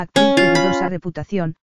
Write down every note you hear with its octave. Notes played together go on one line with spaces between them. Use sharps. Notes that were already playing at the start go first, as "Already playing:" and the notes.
C#4
F4
B5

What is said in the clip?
actriz de dudosa reputación,